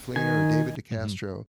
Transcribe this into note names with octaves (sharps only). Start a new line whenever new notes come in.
D#3 G#5